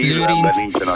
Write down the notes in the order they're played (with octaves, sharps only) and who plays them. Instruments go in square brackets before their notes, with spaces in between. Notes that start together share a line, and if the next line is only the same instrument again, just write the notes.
[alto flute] G#5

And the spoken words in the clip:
Lőrinc,